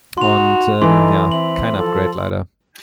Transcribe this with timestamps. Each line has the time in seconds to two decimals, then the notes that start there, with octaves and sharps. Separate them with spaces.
0.18 D#4 F#4 C6 F7
0.82 E3 D#4 A4 C6
1.32 C4 E5 F#7
1.77 F3 A4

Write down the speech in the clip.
Und ähm, ja, kein Upgrade leider.